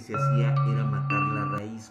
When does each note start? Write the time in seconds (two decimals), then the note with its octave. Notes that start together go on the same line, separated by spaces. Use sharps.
0.14 C#3
0.56 D6
1.10 D4